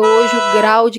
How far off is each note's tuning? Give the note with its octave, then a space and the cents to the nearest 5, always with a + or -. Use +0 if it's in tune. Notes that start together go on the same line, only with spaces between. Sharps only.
B4 +0 E5 +0